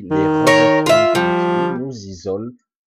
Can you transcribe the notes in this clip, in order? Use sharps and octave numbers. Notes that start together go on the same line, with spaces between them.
D#3
A#4 C#5
F4 E5
F3 G3